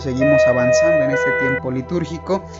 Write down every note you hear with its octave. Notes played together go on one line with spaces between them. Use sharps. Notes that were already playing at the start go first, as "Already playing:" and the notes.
D#5
D#5
B4